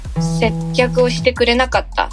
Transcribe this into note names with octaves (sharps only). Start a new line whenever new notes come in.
E3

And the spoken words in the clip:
接客をしてくれなかった。